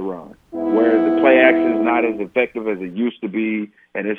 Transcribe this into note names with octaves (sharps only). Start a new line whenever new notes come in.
G#2 B3 E4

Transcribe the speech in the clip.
run, whereas the play action is not as effective as it used to be, and it's